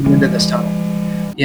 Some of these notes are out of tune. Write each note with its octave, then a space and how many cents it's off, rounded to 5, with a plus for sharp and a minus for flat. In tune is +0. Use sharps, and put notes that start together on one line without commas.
E3 +45 G#3 -45